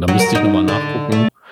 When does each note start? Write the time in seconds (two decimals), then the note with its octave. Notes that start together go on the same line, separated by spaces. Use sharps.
0.08 F#3
0.20 A#4
0.35 D#4
0.68 D3
1.12 A3